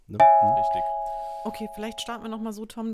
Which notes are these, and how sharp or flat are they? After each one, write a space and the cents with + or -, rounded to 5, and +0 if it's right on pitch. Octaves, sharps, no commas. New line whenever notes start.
C#5 +0 E5 +0 G#5 +0